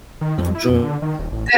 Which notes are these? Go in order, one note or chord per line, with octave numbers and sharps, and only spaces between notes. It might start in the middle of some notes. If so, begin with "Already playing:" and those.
D#3
F2
E4
F2
D3
D#3
D#1
A1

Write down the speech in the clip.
de um